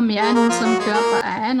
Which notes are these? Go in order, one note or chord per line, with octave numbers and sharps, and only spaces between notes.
G#3 G#4
A#3 A#4
F3 F4
F#3 F#4
G#3 G#4
A#3 A#4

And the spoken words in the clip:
mehr in unserem Körper ein